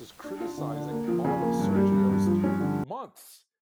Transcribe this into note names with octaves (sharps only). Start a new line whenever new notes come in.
D4
F4
D3
D4
A#3
F3
C#3
A#3
G2
G3
G2
G2
F3
C#4
D3